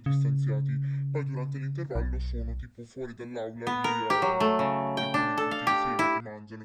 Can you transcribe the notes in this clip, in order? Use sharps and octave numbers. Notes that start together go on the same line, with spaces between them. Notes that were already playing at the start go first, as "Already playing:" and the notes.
C#3
B1
B3
A#4
G4
F#3
A3
C#3
G5
D4
A4
F5
G4
E4